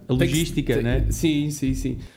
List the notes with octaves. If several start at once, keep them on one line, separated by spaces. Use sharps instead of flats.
G#1 A#3
D1
G#1 E2
C3
E1 A#1
F#2 D#3